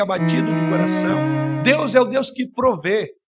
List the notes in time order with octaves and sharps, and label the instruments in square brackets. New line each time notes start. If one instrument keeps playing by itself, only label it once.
[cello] E3 [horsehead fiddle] D#4
[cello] E3
F#3
C#3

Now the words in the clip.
abatido de coração. Deus é o Deus que provê.